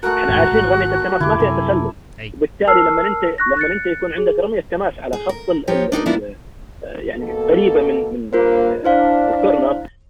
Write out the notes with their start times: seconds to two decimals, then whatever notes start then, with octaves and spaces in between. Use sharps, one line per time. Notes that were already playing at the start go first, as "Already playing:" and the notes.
0.03 A3 F#4 G#4 A#4 F#6
0.29 A1 D#2 G#2
0.51 G#1
1.20 F1 D3 E4 G4 D6
1.40 F#2 C3 A4 G#5
2.67 A#4 A5 E6 F6 C7
3.38 C#6 F#6 A#6
3.57 F#6 A6 C#7
4.18 G#4
5.13 G#4
5.29 A#4
5.67 F3 D#4 G4 C#5
5.92 D4 D#4 F#4 A#4
6.06 E3 F3 A#3 B3 D4 E4
7.18 B2 A#3 A4
8.33 G2 A#3 F4 A#4 C5
8.85 D4 E4 C5 F5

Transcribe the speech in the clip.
إحنا عارفين رمية التماس ما فيها تسلل. أي. وبالتالي لما انت لما أنت يكون عندك رمية تماس على خط ال ال ال يعني قريبة من من الكورنر